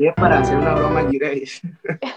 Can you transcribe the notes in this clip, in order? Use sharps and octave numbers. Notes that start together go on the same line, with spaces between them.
C2 B2 G3 F5
G5
G5
E5
D5
B4